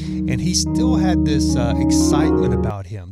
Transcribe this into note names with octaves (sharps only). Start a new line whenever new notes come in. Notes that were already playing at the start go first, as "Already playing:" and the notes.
Already playing: D#2 D#3 F#3 D#4
D#2 D#3 F#3 D#4
D#2 C#3 F3 C#4
D#4
F4
F#4
A#4
D#2 C#3 F#3 G#4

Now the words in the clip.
and he still had this uh, excitement about him.